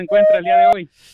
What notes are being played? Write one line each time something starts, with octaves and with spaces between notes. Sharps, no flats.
D#5
F5